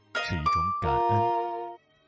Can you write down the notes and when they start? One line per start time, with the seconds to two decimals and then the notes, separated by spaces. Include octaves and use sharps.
0.15 A#4 D#5 F5
0.46 D6
0.83 F4 A#4